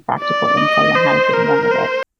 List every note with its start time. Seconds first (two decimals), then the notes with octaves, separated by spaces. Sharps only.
0.20 D5
0.57 D#5
0.95 C5
1.33 A#4
1.71 C5